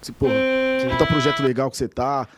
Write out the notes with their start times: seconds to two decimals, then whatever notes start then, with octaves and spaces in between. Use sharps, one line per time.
0.24 C4
0.89 E4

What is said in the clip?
Porra, Sim. puta projeto legal que você tá.